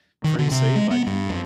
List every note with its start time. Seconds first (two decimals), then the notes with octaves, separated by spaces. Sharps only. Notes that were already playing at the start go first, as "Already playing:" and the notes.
0.24 D#3
0.39 D3
0.51 C3
0.76 G#3
0.91 B3
1.07 G2
1.30 F2